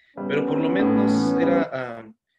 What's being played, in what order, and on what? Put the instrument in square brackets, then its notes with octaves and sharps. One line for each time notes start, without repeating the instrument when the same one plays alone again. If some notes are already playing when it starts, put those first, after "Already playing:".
[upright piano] G3 [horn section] B3 C#4
[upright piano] C4
A2
E3
G3